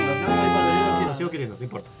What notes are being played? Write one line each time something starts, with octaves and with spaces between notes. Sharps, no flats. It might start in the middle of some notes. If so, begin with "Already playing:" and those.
Already playing: G2 G3 G4
F2 F3 G#4